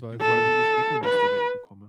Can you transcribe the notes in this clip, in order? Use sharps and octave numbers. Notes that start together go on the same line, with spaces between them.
A4
B4